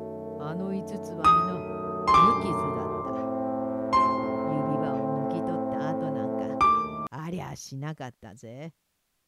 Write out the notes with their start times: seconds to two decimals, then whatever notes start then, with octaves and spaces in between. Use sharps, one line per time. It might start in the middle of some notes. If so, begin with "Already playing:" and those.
Already playing: F#2 D#3 F#3 A3
1.24 D#6
2.08 C6
2.14 D6
3.03 A2 A3 C4
3.93 C6
6.60 D#2 D#3 A3 D6